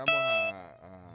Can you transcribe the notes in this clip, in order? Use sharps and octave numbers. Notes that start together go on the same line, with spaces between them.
E5